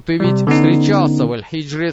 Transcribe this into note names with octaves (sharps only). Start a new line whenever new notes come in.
C3 G3
D3 B3 C#4 D#4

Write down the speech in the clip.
ты ведь встречался в Аль-Хиджре